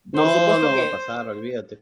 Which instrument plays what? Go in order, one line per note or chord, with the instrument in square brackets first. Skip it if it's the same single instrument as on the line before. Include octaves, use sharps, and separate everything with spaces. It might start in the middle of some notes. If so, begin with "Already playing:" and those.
[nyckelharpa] C5